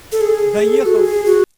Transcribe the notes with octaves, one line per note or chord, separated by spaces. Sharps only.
A4
G#4
A4
F#4
G#4
F#4